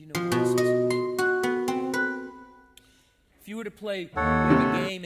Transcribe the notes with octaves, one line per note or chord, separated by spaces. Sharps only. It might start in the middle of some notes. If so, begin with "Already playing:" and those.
F3
B2
D#5
C6
F#4
B3
C4
B4
D#2 A4 C#5 F#5
C3